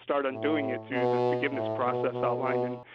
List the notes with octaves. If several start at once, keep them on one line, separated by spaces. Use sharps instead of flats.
A2
B2
A2
B2
B2
B2